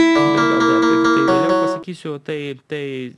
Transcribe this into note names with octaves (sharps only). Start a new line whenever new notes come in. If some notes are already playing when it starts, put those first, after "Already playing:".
Already playing: E4
D3
A#3
A#3
A#3
A#3
F#3
F#3